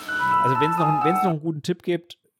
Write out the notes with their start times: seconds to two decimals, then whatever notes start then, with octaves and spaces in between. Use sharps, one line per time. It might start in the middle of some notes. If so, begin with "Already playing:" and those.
Already playing: E6
0.08 F#6
0.19 B5
0.31 E6
0.55 A5 E6
0.77 G#5 D#6
1.01 F#5 E6